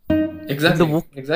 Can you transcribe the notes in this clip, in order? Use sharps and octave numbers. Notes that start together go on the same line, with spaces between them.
D#4